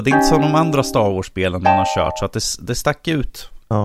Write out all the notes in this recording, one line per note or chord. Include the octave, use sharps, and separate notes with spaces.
C#4 D#4 G4 D#5
C#5 D#5 G5 A5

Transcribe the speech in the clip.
Det är inte som de andra Star Wars-spelen man har kört. Så att det, det stack ut Ja.